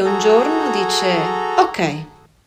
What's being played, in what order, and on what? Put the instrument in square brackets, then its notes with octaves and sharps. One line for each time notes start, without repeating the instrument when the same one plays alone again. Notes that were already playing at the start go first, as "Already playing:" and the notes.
[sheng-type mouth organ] F#4 G#4 A4 A#5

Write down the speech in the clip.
un giorno dice ok,